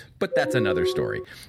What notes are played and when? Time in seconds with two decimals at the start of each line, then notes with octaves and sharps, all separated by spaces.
0.31 C5
0.41 D#4
0.51 F#4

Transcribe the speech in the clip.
But that's another story.